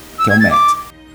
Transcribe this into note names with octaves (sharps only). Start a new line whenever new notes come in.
E6
G#6
A6
D6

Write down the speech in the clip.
que é o Matt.